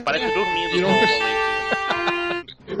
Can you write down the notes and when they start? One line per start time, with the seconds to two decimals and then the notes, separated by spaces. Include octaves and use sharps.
0.18 A4
0.86 A4
1.20 G4
1.89 F4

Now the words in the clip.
Parece é. dormindo só um momentinho, né?